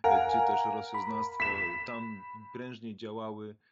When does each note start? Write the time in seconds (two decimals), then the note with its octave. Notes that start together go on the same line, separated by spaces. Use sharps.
0.04 A#4 F5 F#5 G#5
0.94 B5
1.40 B6 E7